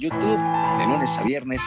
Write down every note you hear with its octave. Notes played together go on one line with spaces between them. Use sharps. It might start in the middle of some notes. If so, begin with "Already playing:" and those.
A2 E3
G5
A5
A2 E3 B5